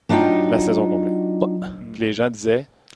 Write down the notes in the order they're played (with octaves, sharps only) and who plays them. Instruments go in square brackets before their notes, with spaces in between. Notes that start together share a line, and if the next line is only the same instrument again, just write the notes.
[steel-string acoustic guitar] F#3 D4 D#4 F4 G5